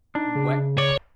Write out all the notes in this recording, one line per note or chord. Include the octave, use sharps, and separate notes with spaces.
D4 D#4
C#3
C#5 D5